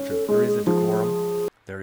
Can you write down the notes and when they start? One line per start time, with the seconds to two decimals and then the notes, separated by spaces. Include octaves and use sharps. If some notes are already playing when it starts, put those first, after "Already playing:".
Already playing: C#4
0.10 A4
0.28 G#3 G#4
0.47 G#4
0.66 F3 G#4